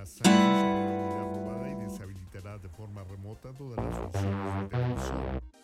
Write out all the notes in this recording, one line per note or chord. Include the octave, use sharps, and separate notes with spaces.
G3 A3 E4 F4 B4 F#5
A#1
G2
B2
C2